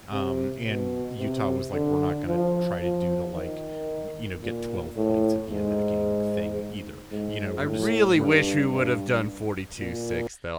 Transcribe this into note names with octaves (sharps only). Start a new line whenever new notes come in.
C3
B2
C3
D3
F3
F3
D#3
A#2
A2
G#2
G#2
A2
G2
G2
A#2